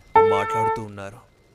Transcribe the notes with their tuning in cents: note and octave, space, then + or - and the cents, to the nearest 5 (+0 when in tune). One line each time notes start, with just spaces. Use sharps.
A4 +15